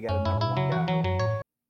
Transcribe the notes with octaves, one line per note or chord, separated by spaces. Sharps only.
F#2 C#4
F#2 E4
A2
E4
B2
C#3 F#3
E3 F#4
E3 F#3
F#2 F#3
A2 C#5